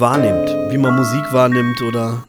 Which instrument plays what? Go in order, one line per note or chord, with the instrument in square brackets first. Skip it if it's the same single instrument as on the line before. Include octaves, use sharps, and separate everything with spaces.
[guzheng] G#2 D3 C4 [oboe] D#5
[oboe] E5 [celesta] C#6 F6
[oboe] C#6 [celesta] G6 A#6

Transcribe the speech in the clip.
wahrnimmt, wie man Musik wahrnimmt oder